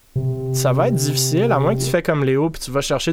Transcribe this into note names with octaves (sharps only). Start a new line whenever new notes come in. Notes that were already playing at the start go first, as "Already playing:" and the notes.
C3